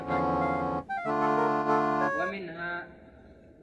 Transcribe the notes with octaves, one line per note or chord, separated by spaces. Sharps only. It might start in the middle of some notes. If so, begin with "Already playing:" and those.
Already playing: E2 D3 F3 C#4
F5
F5
G5
F5
D3 A3 D4 F4 E5
A4
A#4
A4
C#5